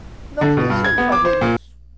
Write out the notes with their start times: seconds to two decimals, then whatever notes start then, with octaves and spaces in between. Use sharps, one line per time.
0.41 D3
0.57 B2
0.70 G2
0.84 G#6
0.98 B3
1.12 D6
1.25 C5
1.41 A#2